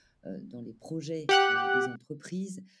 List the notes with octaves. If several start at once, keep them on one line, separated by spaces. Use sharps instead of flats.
G4 F#5 F#6